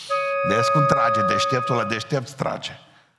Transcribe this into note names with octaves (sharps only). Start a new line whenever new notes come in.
C#5 D#6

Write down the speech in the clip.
Vezi cum trage deșteptul la deștept trage.